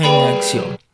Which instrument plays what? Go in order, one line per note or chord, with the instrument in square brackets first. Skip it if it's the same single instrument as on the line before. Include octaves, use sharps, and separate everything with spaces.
[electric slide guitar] A#3 [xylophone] G#4 B4 D5 G5 B5
[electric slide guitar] G3
F#3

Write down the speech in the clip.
en acción.